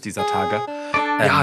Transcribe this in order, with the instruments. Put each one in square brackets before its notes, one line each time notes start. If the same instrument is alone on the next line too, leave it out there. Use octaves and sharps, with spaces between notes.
[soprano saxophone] G#4
D4
[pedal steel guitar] D4 D5 [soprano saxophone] A4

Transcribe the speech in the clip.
dieser Tage. Ja,